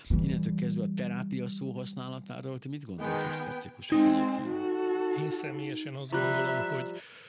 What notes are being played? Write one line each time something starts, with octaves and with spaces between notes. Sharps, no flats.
E3 G3
D#3 G#3 B3 G5 G#5
G#3 C4 D#4
F#4 A4
F3 G3 E5 A#5 B5 F#6